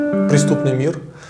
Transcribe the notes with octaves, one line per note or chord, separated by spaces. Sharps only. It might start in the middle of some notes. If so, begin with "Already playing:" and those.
Already playing: D4
G3
D4